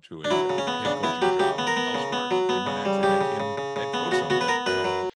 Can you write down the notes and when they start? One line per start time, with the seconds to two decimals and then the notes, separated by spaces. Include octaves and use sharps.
0.24 D4
0.31 F#3 E4
0.50 C#3
0.58 C#4
0.67 B3
0.85 C#3 D4
1.03 B3 E4
1.22 F#3 G4
1.40 C#3 G4
1.58 B3
1.67 A#4
1.77 B3
1.95 C#3
2.13 B3
2.31 F#3
2.49 B3
2.67 C#3
2.85 G3
3.03 C#3 G4
3.21 C#3
3.40 C#3
3.58 C#3
3.76 C#3
3.94 B3
4.11 C#3 F#4
4.30 B3 F#4
4.41 B4
4.48 B3 A#4
4.66 F#2 B4
4.84 F#3